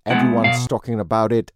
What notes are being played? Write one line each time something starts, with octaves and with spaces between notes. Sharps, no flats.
G#3 B3 E4 F#5
B2 F5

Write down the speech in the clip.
Everyone's talking about it.